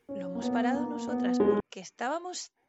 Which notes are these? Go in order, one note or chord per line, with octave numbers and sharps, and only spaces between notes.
C#4
A#3
B3
A#3
B3
G#3